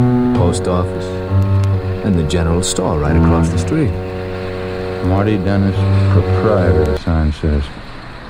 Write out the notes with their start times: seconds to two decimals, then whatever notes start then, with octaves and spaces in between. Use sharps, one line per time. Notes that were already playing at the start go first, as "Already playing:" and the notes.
Already playing: B2
0.38 F#2
1.27 G2
1.73 F#2
3.05 E2
3.50 F#2
5.73 G2
6.17 F#2
6.62 F#2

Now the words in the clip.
the post office and the general store right across the street. Marty Dennis, proprietor, the sign says.